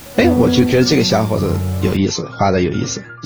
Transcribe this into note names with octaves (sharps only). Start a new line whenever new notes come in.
F2 B3
F#3
F#2 D3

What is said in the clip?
哎，我就觉得这个小伙子有意思，画的有意思，